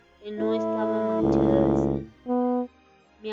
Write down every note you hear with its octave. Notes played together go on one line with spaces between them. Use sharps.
A2 E4
C#2
B3